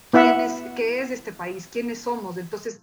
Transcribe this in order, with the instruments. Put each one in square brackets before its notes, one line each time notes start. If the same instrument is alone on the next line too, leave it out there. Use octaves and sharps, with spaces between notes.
[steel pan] B3 E4 E5 F#5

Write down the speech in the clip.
quiénes, qué es este país, quiénes somos. Entonces,